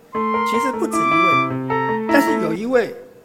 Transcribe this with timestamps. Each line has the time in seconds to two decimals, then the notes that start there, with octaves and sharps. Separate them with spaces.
0.15 A3 C6
0.34 A#4
0.54 A#4
0.73 A3
0.93 E4 D6
1.11 E4
1.32 C3
1.50 C3
1.70 A4 A#5
1.89 A3
2.08 E4 A#5
2.27 A3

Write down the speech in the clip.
其实不止一位，但是有一位